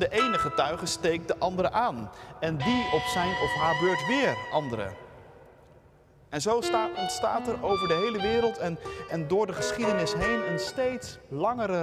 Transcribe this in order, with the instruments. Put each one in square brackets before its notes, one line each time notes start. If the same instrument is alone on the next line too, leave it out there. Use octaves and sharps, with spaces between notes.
[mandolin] E4 E6
[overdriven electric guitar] C5 F#5 [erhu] B5
[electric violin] F4
F#5
B3
D6
G5
[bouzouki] G4
C#4
G#3 B3
E3 G#3 A#5
F#4 G#4 A#4 D5
F#5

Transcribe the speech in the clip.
De ene getuige steekt de andere aan. En die op zijn of haar beurt weer anderen. En zo ontstaat er over de hele wereld en, en door de geschiedenis heen een steeds langere